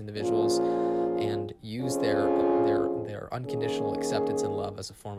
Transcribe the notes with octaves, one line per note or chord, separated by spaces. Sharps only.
A#2 F3 C#4 F4 G#4
F2 F3 C#4 F4 G#4
D#3 A#3 C#4 G#4